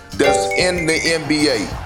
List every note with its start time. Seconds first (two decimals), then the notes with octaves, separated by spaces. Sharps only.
0.24 G4 B4 D5 G5 C7
0.51 C#7
0.78 C7
0.89 C#7
0.97 C7
1.06 B6